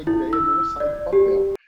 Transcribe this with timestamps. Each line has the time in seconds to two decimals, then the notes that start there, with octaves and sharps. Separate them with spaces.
0.07 E4
0.33 E6
0.80 D5
1.13 G4